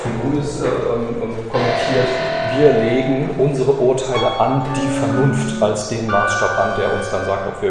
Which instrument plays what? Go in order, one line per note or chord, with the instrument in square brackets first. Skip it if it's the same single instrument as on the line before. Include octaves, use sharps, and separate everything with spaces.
[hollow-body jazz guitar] B1
[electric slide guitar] G4 D5 E5 F5
[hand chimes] G5 A5 [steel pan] C#6
[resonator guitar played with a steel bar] F3 A#3 D4 [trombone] C#4 [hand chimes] G4 A4
[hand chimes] A3 D#6 F#6
[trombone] F#3
[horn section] F#4 C#5 G5 [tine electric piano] D6 F6 F#6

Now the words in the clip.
Communis äh, ähm, kommentiert, wir legen unsere Urteile an die Vernunft als den Maßstab an, der uns dann sagt, ob wir